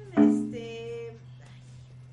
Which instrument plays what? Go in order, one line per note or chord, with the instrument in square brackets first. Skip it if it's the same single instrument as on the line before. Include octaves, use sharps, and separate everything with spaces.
[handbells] A3 B3 D4 G#4